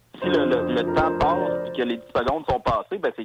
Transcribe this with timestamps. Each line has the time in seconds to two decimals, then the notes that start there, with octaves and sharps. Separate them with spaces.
0.22 F2 D3 F3 C5
0.54 F2 D3 F3
0.86 F2 D3 F3 A#4
1.02 C5
1.19 F2 D3 F3 A#4
1.30 C5
1.40 D5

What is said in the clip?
si le, le- le temps passe puis que les 10 secondes sont passées, ben c'est